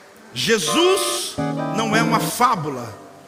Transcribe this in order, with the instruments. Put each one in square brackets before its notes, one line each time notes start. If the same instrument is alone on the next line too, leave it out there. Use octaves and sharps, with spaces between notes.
[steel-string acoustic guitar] F4 F#4 F#5 [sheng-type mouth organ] D5 C6 D#6
[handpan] D#3 A#3 C#4 [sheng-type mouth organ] G#4 F#5 [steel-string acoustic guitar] D5
[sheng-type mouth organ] E4 D#5 [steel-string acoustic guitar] D5 G5
[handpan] E3 D4 D#4 [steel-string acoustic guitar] B3 F4 [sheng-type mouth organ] A4 C5 F5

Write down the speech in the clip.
Jesus não é uma fábula,